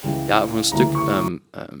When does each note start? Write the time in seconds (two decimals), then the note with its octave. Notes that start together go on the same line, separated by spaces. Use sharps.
0.03 C#2 C#3 E3 G5
0.72 D2 C#3 E3 A#5
0.95 C#6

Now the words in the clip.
ja, voor een stuk ehm,